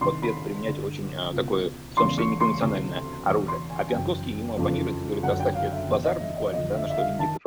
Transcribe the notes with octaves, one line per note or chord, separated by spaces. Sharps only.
C2 C3 D#3 C6
B5
G2 D3
C#2 B2
E2 C#3 E3 C6
C#6
C6
D2 C3 E3
E2 B2 C#6
C6
G#5
G#5
F#2 C#3 E3 G5
F2 C#3 E3
F#2 D3 F#5
G5
F5
E5
E2 B2
D#5
E5
D#5
F2 D3 D#5
E5
E5
F5
D#3 A5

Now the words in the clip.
в ответ применять очень а, такое, в том числе интернациональное оружие. А Пьянковский ему оппонирует и говорит, оставьте этот базар буквально, да, на что Венедиктов